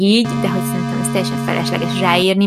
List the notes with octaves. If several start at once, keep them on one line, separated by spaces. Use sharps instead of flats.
C#3 A#3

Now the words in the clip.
így, de hogy szerintem ez teljesen felesleges ráírni.